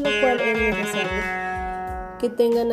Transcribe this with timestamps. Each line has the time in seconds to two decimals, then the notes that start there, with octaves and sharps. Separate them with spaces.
0.05 G#3
0.38 A#3
0.54 A#3
0.72 F#3
0.83 G#3
0.93 G#3
1.04 F#3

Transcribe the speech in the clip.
lo cual es necesario que tengan